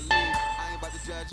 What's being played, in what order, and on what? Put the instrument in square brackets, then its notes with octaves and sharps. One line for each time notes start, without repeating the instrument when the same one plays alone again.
[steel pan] A5